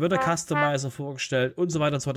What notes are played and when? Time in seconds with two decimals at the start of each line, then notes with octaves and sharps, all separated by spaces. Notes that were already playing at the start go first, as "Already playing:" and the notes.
0.14 C4
0.54 D4